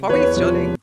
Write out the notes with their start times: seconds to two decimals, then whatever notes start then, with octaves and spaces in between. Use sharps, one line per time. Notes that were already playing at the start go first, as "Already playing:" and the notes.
0.09 E2 B4 C#5
0.37 C3 F3